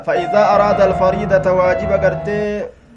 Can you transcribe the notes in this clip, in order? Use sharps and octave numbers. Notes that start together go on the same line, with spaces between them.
D3 F5
D3 E5
A#1 D#5
A#1 F5
D#2
F#3
G#1
F#3
D#2 E5
D#2
E3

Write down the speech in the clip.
fa idaa araada alfariidata waajiba gartee